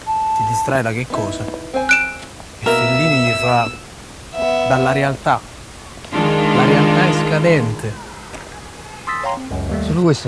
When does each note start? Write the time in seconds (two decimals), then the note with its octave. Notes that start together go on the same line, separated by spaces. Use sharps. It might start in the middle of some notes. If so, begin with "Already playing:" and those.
0.07 A5
1.10 B3 D#4 E4
1.74 C4 C5 G#5
1.89 F#6 D7 E7
2.66 B2 A#3 E4 A#4 E5 E6
4.35 B3 E5
6.13 D#3 G#3 D4 F4
9.07 C6 D#6 E6 A6 B6
9.24 C#5 F5 G5 A#5 C6
9.37 C4
9.51 C#2 F#2
9.69 D#2 G3 A3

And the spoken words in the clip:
ti distrae da che cosa? E Fellini gli fa dalla realtà. La realtà è scadente. Solo questo